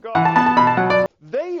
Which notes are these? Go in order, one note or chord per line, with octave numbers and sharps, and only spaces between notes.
E3 F#5
A5
B3 A5
A5
B2 B5
A5
F#3 F#5
D5